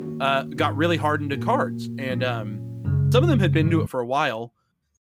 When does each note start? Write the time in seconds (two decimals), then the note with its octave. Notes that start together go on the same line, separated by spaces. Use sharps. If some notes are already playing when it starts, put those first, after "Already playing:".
Already playing: D#3 A#3 C#4 F#4
0.57 G#2 G#3 D#4
1.33 A#2 A#3 F#4
2.09 A#2 F#3 C#4
2.84 F#2 C#3 G#3
3.60 G#2 D#3 G#3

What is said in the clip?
uh, got really hard into cards, and um, some of them had been into it for a while,